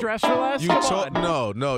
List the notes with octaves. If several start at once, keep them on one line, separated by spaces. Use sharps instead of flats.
D4 E4
D#4 F4
D4 E4